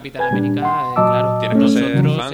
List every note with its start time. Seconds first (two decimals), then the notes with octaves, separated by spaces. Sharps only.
0.19 B4 G#5 G#6
0.31 A#2 G3 D4
0.62 F#5 C6
0.96 A#2 F#3 D#5 A5 D6 E6
1.52 A3 C#4
1.94 C#3 E3 F#3